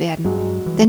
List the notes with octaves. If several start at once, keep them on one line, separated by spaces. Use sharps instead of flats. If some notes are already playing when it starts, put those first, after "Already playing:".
G2 F#3 G#3
E3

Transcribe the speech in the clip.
werden. Denn